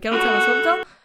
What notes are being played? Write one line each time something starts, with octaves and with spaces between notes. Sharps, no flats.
F#4 A4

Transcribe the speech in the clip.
כן רוצה לנסות אותו.